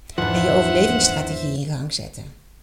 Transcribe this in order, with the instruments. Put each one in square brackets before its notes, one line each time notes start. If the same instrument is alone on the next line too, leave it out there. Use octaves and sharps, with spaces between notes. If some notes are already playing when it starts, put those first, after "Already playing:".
[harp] E2 G#2 D4 [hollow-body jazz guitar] E3 F3 [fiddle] C5 E5 [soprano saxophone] F#5